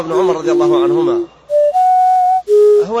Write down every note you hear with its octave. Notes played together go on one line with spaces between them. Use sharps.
F#4
F4
D5
F#5
G#4